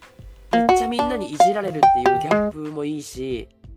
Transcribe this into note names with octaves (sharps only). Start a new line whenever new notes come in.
A#3
F#4
D4
F5
G5
G4
G#3